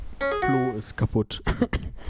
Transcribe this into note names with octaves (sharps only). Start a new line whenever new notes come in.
C#4
G#4
F#4